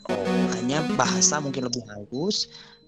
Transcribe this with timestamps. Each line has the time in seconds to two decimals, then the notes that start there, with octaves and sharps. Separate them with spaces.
0.09 F#3 B3
0.25 F#3 B3
0.79 B3
0.90 G#3
1.05 F#3